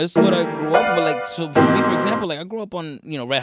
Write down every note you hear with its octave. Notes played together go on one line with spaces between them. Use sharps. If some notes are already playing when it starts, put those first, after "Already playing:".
E3 G3 A3 A#3
B4 D5 F5 F#5 F#6
G#2 B2 E3 A#3 C4 G4